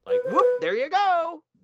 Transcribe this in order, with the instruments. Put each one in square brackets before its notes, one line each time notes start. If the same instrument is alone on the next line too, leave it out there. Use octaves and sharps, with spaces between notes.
[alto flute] B4
C5
B4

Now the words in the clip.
Like, whoop, there you go.